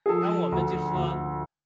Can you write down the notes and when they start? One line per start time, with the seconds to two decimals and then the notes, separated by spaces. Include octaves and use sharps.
0.06 G#4
0.09 F3 A4
0.52 D2
0.94 D2